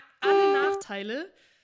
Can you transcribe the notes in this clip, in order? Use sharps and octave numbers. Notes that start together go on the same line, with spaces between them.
G4